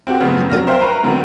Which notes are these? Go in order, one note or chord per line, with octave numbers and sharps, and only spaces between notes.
C4 F#4 G4 A4
F#2 A2 C#3 F3 B3 C4
F1 F#3 D4 F6 A#6
A#4 C5 E5 F5 G5 C6
A#4 B4 A#5 C#6
G#2 D3 F#3 B3 C4